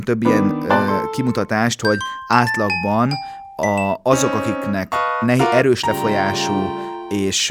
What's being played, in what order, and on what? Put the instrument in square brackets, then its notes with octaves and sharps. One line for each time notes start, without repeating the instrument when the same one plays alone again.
[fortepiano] D#3 B3 D4 B4
A#1 B2 D5 A5 C6 F#6
A4 C6
[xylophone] G6
C6
A5
A6
G#5
G5
B6
E7
[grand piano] C4 C#4 D#4
B4 D#5 F5 A5 C#6
F4 F#4 A#4 F5 D6
[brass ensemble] C#3 G3 [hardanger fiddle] A3 G5 [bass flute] F4 [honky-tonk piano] A#5